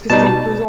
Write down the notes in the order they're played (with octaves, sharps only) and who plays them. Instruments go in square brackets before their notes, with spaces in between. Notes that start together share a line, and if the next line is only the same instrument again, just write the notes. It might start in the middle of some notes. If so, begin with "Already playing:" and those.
[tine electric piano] B2 G3 D#4 A5